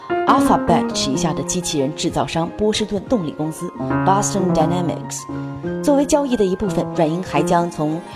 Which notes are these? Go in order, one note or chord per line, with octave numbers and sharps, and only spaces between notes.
F4
C#4
C#4
C4
A#3
G#3
F3
C3
C#3
F3
E3
C#3
C#3
F3
E3
F3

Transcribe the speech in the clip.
Alphabet 旗下的机器人制造商波士顿动力公司 Boston Dynamics。作为交易的一部分，软银还将从